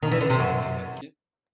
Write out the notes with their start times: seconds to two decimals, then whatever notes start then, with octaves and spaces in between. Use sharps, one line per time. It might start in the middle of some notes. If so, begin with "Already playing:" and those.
0.03 D#3
0.12 E3
0.21 D3
0.30 C3
0.39 F#2